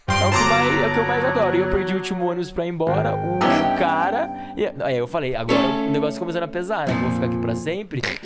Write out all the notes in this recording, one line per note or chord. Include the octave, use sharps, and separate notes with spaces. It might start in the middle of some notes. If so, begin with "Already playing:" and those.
G2 F3 G5 C6 D7
G1 F#3 A5 A#5 C6 D6
G#1 G5
G2 B3 C#4 D#4 E4 G4
A3 C#4 A4
F2 A#2 F3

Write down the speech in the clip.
é. o que mais, é o que eu mais adoro. E eu perdi o último ônibus pra ir embora, o cara. E, aí eu falei, agora o negócio começando a pesar, né? Que eu vou ficar aqui pra sempre.